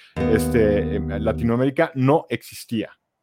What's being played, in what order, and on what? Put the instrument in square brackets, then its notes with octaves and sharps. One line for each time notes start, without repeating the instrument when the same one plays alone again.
[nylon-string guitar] D#2 B3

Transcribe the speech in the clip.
este, em, Latinoamérica no existía.